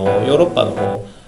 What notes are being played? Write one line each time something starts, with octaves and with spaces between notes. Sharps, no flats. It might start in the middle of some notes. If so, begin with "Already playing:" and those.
A2 E3 B3
A2 E3 B3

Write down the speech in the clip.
ヨーロッパの方、